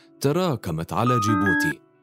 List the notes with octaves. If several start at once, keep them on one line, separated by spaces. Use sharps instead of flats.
D#6
D4
G#6